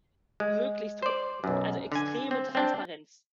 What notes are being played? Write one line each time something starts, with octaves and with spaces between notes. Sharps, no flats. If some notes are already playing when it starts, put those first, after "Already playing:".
G#3
C5 D5
B1 F#2
D3 G#5
C4
C4 D4 G5